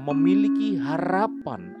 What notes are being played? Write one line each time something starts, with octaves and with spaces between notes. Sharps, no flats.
C#4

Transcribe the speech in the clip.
memiliki harapan